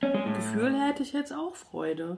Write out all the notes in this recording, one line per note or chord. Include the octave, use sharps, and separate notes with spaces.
C#4
G#3
A2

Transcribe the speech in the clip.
Gefühl hätte ich jetzt auch Freude.